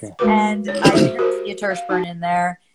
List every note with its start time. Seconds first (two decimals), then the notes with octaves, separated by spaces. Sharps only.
0.19 G#3 A3 F#4 A#4 B4 D6
0.68 C#5
0.92 F#4 A4 C5 E5
1.19 F#4 G4 A#4 C5
1.70 F5
1.90 D#4 F#4 A5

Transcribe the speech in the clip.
Her. And I didn't see a Tershburn in there.